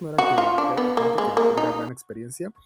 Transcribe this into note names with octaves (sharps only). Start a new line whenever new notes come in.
F#4
F4
D4
B3
A#3
G#3
A#3
D#4